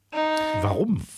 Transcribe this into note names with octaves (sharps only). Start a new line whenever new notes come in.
D#4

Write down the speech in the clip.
Warum?